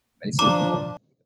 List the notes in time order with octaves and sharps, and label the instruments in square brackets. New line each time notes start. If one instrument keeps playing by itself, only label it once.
[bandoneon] F3 D4 [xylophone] A#5 D6